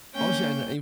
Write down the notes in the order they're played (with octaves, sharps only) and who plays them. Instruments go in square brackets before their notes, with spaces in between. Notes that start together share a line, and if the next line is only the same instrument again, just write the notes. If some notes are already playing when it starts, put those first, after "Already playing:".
[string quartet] A#3 C#4 [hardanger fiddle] G5